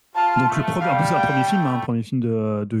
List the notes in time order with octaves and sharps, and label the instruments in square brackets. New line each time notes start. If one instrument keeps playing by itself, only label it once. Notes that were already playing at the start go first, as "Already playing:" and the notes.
[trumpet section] F4 [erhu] A5
[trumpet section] A3
[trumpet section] G3 [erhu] F5
[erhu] G5
[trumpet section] A3